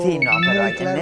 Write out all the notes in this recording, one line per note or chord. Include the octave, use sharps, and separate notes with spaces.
C#7
E6
A6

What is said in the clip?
Sí, no, pero muy en claro.